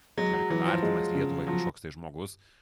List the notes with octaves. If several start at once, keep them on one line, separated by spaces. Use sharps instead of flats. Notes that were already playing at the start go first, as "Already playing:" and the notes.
F#3 G#3
F#3
E3 F#3
F3
G#3
C#3
F3 F#3